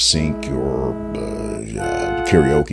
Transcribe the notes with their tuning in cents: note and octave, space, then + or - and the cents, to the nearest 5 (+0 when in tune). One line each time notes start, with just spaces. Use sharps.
G#3 +25 E4 -15
F4 +0 A4 -35 F#5 +0